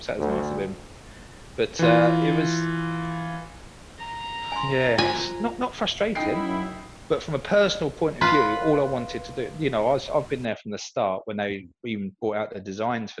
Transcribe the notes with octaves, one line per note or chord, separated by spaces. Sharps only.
D2
E3 F4
A#5
G#5 C6
F4 F#4 C5 G#5
F#2 D#4 E4 G5 C7
F4 B4